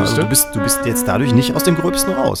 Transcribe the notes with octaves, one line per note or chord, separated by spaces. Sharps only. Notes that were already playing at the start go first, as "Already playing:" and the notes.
Already playing: D4
C#4
B3
B3
C#4
C#4